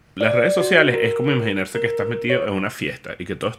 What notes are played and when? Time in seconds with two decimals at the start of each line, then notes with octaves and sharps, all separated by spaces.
0.21 D5
0.61 F#4
0.94 A#4
1.75 A#4
2.30 C#5